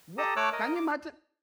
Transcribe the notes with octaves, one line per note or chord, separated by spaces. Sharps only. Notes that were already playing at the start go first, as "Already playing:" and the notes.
G4 A4 A5 A#5 D#6
A3 C#5 D6 E6 F#6
A#4 D#5
D6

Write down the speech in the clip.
What? Can you imagine?